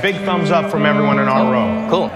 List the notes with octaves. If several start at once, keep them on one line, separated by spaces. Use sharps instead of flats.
G3
G#3
A3